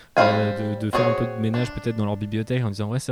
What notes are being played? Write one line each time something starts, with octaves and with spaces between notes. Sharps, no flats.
G3 C4 E4 F5 G#5
C4 F#4 G#4 A4 C#5
D4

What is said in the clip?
de, de faire un peu de ménage peut-être dans leur bibliothèque en disant ouais c'est